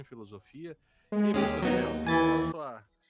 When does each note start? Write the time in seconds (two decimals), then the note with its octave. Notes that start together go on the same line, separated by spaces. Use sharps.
1.12 G#3
1.34 D#2 G#3 C#4 G4
1.63 F#3 B3 D#4
2.07 E3 G#5 A6